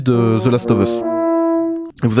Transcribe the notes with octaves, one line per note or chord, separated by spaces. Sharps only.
F#3
A#2
E4